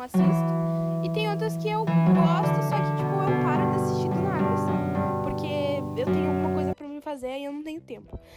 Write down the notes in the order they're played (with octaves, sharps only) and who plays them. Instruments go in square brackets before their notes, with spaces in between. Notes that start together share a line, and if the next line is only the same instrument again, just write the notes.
[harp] F#3
E3
E3
F#3
E3
D3
D3
B2
B2
G2
F#2
G2
F#2
G2
F#2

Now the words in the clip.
assisto. E tem outras que eu gosto, só que, tipo, eu paro de assistir do nada, sabe? Porque eu tenho alguma coisa para me fazer e eu não tenho tempo.